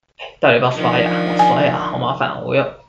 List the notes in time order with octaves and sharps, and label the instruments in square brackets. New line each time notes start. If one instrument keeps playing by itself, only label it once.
[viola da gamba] D#3 F3 D4
[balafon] G#5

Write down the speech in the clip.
到底要不要刷牙？哇，刷牙好麻烦，我要